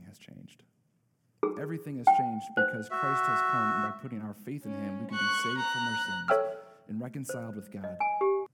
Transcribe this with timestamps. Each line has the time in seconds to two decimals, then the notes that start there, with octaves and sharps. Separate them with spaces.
1.43 G#4
2.07 G5
2.57 C5
2.90 F#4 E5
4.64 C#4
5.11 C#6 F#6
5.57 A#5 F#6
6.28 A4 C#5 E5 G5 E6 F6
7.29 C5
7.84 D#5
8.00 G#5
8.21 G4